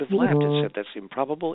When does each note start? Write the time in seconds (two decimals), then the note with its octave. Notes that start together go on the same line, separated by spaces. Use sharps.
0.09 G3
0.19 B3
0.28 D3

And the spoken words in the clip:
have laughed and said, that's improbable,